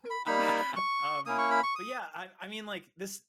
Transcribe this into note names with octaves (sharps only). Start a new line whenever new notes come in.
B5
G3 A#3 D#4 B5
C#6
A#3 C#4 E4 D#6
C#6
B5
C#6
D#6